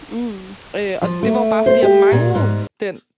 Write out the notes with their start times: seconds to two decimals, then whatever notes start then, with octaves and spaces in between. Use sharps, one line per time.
1.02 F3
1.23 A3
1.66 C5
1.82 G4
2.12 A#2
2.35 G#2